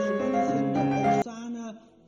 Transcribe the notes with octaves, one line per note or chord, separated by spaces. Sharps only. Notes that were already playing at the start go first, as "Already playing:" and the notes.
Already playing: G#3 C#5
C4
F5
C#3
C#3 G5
G5
G#3 F5